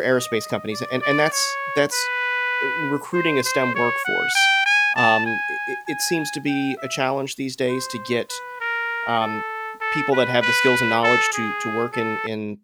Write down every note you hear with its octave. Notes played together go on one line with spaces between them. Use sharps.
D#5
D5
D5
C#5
B4
C5
C5
C#5
F#5
G5
G#5
A5
G#5
G#5
G5
E5
C5
B4
A#4
A4
A4
B4
B4
A4
G#4
A4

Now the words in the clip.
aerospace companies, and and that's that's recruiting a STEM workforce. Um, it, it, seems to be a challenge these days to get um, people that have the skills and knowledge to to work in in